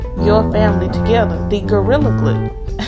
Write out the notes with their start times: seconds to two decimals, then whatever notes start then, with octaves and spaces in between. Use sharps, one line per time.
0.18 E2
0.55 F2
0.90 F2
1.63 G2
1.99 A2